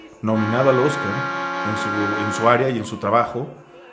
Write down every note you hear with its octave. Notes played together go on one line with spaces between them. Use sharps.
F3 C#4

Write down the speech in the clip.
nominado al Oscar en su, en su área y en su trabajo,